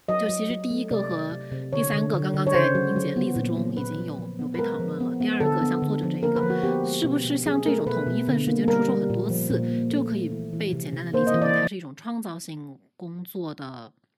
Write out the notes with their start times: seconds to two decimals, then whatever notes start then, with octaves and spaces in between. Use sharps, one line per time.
0.09 F#3 D#5
0.29 F#3
0.50 F#3
0.71 A3
0.91 C3 D5
1.11 C3
1.32 C3
1.52 C3
1.73 D3 C#5
1.93 D3
2.14 D3
2.34 D3
2.47 C#5
2.54 C#3 C5
2.75 F#3
2.96 F#3
3.16 B3
3.36 A#2
3.57 F#3
3.77 A#2 B4
3.98 F#3
4.18 F3
4.39 B3
4.54 B4
4.59 G#3 A#4
4.80 F3
5.00 B3
5.20 B3
5.40 D3 A4
5.61 B3
5.82 D3
6.03 F3
6.23 A#3 A#4
6.36 B4
6.43 F3
6.50 F#4
6.63 B3 G4
6.84 G#3
7.04 B2
7.25 B2
7.46 F#3 G#4
7.66 A3 A#4
7.87 B2 B4
8.07 B2
8.28 D3
8.47 A#3
8.68 G3 A#4
8.88 G3
9.10 A#2
9.30 F3
9.50 A#2
9.71 A#3
9.91 A3
10.12 A3
10.32 E3
10.53 E3
10.73 C3
10.93 C3
11.13 A#3 C5
11.27 D#5
11.34 E3
11.42 D5